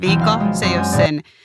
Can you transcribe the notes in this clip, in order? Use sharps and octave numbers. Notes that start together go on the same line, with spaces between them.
B1 E2 E3 F3 G5 C6
E5 F5
F3 G#3
F#2 C4 C6
C#4 C5 G#5
D#1 A#2 G#4 D5